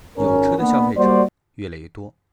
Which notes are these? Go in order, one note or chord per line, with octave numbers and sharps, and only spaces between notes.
G#1 C#4 A#4
A#3 B3 D4
G3 A#3 F#4 C5 D5